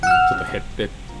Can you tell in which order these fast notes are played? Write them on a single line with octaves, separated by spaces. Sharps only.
F#5 E6 F6